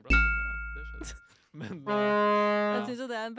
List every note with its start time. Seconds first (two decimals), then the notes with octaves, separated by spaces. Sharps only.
0.10 A1 F6 C#7 E7
1.87 G#3